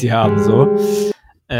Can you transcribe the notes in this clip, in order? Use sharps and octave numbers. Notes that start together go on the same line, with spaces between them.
G3 G#3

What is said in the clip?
die haben, so. Äh,